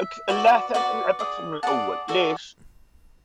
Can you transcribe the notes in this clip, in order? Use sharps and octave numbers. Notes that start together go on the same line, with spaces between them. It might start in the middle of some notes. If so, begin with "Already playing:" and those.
Already playing: E5
F#4 B4 D5
F#4 B4 D5 F#5
G#4 D5
G#4 D5 F#5 A5
F#4 A4 D5